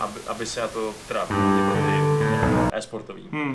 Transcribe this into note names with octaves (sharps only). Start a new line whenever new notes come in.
G2
D3
A2
B1